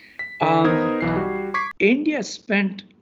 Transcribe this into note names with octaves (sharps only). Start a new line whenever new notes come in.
B6
D3
B3 D#4 A#4 C5 D#6 G#6
B1 E3 C7
G3 F#4
C#6 D6 G#6 B6 C7